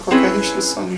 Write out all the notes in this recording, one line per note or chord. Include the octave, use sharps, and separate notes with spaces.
C4 C#4 E4 G#4 B4 C#5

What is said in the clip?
qualquer restrição de